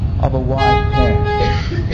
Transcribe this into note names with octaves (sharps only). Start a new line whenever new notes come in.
G#4
G#4
G#4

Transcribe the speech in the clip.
of a wise parent.